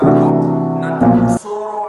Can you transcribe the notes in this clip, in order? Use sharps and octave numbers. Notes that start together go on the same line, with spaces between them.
C3 E3 A3 D4 F#4
B1 A#2 F3